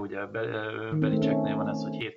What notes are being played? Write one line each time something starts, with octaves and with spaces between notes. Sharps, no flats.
D#3
C4
A3
C#4